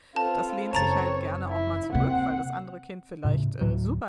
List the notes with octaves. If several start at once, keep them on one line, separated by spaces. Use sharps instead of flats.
C4 F4 A4 B4 A5
F#1 F#2 C#5 A5 A#5 A6
E4
C3 A#3 C4 F#5
A2 C#3
D2 A2 F#3